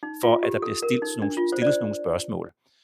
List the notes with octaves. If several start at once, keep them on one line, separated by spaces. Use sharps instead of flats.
D#4
F4
G4
A4
A#4
D#4
D4
F4
C5
D5
C5